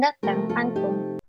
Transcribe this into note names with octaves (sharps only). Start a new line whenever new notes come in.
C3 F3 A3 G4 A#4
F4 A4
D#4 G4